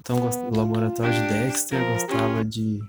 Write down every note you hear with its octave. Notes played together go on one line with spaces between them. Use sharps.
B3
F4
D4 G4
F3 A#4
C#4 F4 G4